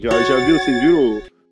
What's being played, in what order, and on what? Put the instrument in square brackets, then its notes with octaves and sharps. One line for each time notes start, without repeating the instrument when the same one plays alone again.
[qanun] F#4 [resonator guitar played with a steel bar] C#5 [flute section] F#5 G#6 [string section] A6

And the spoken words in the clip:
Já, já viu? Vocês viram o,